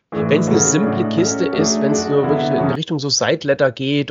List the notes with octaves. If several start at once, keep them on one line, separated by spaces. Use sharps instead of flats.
A2 E3 G#3 D4
C#3 F#3 C#4 F#4 A4
A2 G#3 D4 F#4
F#3 C#4 F#4 A4
F#3 A3 D4 G#4
G#3 D4 F#4
D3 F#3 B3 E4 A4
B2 F#3 C#4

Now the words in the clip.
wenn es eine simple Kiste ist, wenn es nur wirklich in Richtung so Sideletter geht